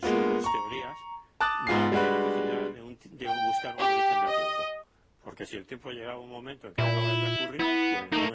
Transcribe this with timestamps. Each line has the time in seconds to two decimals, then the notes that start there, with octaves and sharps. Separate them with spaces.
0.03 G#3 A#3 B3 F4
0.44 A#5 C#6
1.41 A5 D6 D#6 F#6 A6
1.67 G#2 B3 F4 G#4 C7
1.92 G3 G#3 D4 F#4 B4
3.28 G5
3.80 G4
4.27 D#5
6.79 A#2 E4
7.59 B3 E4
8.12 A3 A#3 D#4